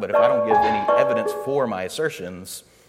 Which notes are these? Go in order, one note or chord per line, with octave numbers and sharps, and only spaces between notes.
B4 D5 A5 C#6
G#4 G#5
B4 D5 A5 C#6
G#4